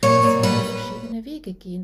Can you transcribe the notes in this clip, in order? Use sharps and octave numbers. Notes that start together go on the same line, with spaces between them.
A#2 C#5
A#2
G3 B4